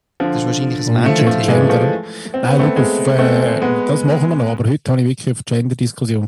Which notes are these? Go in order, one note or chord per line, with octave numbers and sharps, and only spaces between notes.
D3 F3
F3 A3
F3 A3
E3 G#3
F3 A3
C4
B3
A3 C4
G#3 B3
A3 C4
G#3 B3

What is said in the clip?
das ist wahrscheinlich ein Menschenthema. Gender. Nein, schau, auf, äh, das machen wir noch, aber heute habe ich wirklich auf Gender-Diskussion